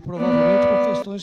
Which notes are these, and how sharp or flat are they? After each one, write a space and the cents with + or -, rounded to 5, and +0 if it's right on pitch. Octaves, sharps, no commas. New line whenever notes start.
B3 +0 D5 +0